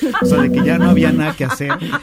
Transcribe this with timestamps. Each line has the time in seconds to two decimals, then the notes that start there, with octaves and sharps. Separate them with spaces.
0.22 F#2 B3
0.52 F#2
0.82 F#2